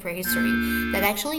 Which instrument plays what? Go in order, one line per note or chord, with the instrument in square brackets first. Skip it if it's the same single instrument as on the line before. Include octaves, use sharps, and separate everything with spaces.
[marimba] D2 A#3 A6 [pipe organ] D4 F4 A4 [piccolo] G6